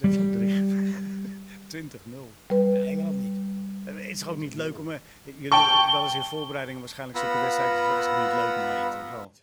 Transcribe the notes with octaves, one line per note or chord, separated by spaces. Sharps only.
G3
G3 B4
G5 A5 C#6 G7
B3 F4 F#5 A#5 B5 E6